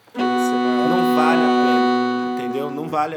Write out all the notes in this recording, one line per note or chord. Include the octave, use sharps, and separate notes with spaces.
B3 F#4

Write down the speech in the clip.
Querer ser maior Não vale a cara, pena, né? Entendeu? Não vale